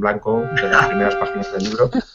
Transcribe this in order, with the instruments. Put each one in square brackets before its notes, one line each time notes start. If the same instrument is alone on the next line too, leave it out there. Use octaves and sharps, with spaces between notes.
[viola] G4 F5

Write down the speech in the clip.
blanco de las primeras páginas del libro